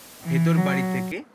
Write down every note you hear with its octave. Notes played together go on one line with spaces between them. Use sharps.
E3
F#3